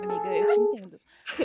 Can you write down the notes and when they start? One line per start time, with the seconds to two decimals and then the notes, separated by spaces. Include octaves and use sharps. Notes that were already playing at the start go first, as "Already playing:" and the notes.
Already playing: G#4
0.10 A4